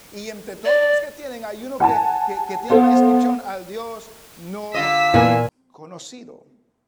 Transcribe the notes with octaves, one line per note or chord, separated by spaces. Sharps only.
D5
F#5 G#5 A5
B3 A4 C5 F5
D3 F4 D#5 E6 B6
A#2 E3 A#3 B3 G#5